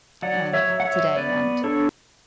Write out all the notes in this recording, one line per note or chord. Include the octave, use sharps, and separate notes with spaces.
F#3 D5 F#5
C#5 E5
F#3
F#5
C#5 E5
B3 B4 D5
D4 A4 C#5